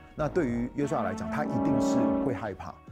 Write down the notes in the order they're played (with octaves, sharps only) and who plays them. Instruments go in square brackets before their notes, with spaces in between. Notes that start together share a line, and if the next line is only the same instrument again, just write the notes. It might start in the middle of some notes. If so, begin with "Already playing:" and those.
[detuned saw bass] G#1
A3
[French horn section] D#3 G3 C#4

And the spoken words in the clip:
那对于约书亚来讲，他一定是会害怕。